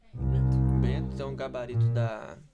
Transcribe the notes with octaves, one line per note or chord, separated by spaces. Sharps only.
C2
A#2